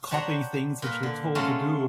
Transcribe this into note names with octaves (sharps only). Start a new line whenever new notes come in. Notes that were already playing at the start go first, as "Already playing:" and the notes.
D4 G4 C5 C#5 F#5 A#5
A#2 A#4 B4
D3
F#3 G#3 A3 C#4 F4 A#5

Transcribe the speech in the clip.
copying things which you're told to do,